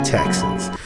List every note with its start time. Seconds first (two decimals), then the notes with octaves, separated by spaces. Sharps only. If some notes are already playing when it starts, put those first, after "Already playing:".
Already playing: C#3 B3 G#5
0.17 B5
0.25 F#2
0.41 B5